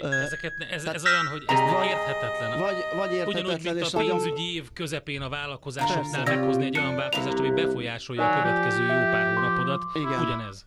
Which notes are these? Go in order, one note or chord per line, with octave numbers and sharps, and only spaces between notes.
G#6
E6 F6 G6 A#6 B6
C3 G3 G#4 D#5 A#5
A4
D3 F4 A#4 A#5
C3 F4 G4 C#5 D5 E6 A#6
F2 D4 F#6 C#7
C2 C3 A#3 B4 F7
D#3 F#3 D5 G#5
F3 G4
E5
C6 D6
E4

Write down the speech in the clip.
ö, ezeket, ne, ez, ez olyan, hogy ez vagy, érthetetlen. Vagy, vagy érthetetlen. Ugyanúgy, mint a pénzügyi nagyon... év közepén a vállalkozásoknál Persze. meghozni egy olyan változást, ami befolyásolja a következő jó pár hónapodat. Igen, ugyanez.